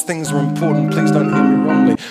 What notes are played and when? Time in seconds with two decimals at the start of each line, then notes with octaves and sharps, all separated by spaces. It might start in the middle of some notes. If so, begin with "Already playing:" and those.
Already playing: G5
0.25 D#3 G#3 D4
0.61 D#3 G#3 D#4
0.70 D5
0.88 G4
0.97 D#3 G#3 D#4
1.06 G4
1.14 G#4
1.24 F4
1.33 D3 G#3 C4 D#4 G4
1.68 D3 G#3 C4 D#4 F4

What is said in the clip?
things are important. Please don't hear me wrongly.